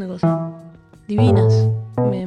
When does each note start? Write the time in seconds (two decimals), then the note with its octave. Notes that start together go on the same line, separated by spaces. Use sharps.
0.23 E3
1.18 A2
1.27 G2
1.35 A2
1.98 B2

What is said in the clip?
de cosas. Divinas. Me,